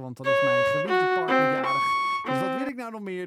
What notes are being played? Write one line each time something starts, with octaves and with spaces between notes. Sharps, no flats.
C#5
F#4
C4
C#6
C4